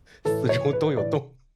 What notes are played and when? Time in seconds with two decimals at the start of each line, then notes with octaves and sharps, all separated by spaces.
0.25 A2 E3 A4
0.49 C#5
0.73 B4
0.97 A2 E3 D5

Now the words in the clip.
四周都有洞。